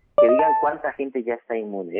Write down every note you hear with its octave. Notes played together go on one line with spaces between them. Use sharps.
D5
D#5
A5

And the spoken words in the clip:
que digan cuánta gente ya está inmune.